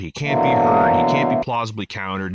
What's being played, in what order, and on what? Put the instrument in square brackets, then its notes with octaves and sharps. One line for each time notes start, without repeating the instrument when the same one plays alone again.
[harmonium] B2 D3 E3 F#3 A3 A#3